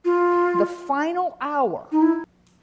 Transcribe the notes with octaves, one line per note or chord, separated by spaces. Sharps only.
F4
D#4
E4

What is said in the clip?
the final hour,